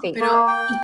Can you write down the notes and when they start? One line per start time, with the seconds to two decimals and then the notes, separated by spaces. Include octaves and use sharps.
0.21 A#3
0.47 G5